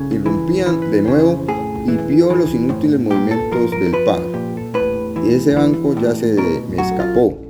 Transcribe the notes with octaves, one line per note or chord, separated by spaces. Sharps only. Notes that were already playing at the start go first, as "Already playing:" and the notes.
Already playing: C#3
E3
E3
C#3
A2 G#4
E3
E3
A2
A#2 G4
A4
F3 A#4
A#4
F3 B4
A#2
A2 B4
E3
E3
A2
B2 A#4
F#3 F#4
F4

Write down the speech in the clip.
irrumpían de nuevo y vio los inútiles movimientos del pájaro. Ese banco ya se me escapó,